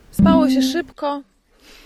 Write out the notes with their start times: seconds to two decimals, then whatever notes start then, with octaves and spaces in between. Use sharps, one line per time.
0.19 G3
0.24 D4
0.29 C4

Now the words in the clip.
Spało się szybko,